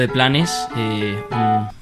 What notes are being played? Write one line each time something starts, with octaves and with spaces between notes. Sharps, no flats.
C#4 G#4 B5
B3 F#4 A4 A5
D4 F4 A4
D4 G#4 G#5
B3 D4 F#4 A4 G#5